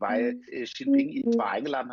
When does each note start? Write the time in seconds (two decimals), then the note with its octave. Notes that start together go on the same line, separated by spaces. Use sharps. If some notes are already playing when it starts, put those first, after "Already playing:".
0.10 B3
0.87 C#4
1.26 A#3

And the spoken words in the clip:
weil äh, Xi Jinping ihn zwar eingeladen